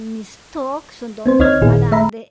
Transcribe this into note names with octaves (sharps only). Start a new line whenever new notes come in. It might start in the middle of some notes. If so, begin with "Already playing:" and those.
B3 C4 C5
D2 D#4 C#5 D#5 F6 G#6
A1 A#2 D#3 B3 E4 G#4
A3 E5 A#5 B5